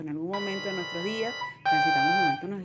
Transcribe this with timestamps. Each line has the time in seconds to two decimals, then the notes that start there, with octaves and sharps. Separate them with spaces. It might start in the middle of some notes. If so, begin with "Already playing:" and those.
0.34 B5
1.66 G5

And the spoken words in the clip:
en algún momento de nuestros días transitamos momentos